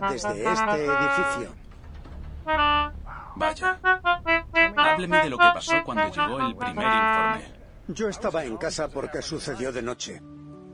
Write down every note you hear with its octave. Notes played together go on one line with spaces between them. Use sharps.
G3
G#3
A3
A3
G#3
C#4
D#4
D4
D#4
F#4
F#4
F4
E4
E4
D4
D#4
D#4
F4
E4
D#4
D4
C4
B3
G#3
A3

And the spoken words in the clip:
desde este edificio. Vaya. Hábleme de lo que pasó cuando llegó el primer informe. Yo estaba en casa porque sucedió de noche.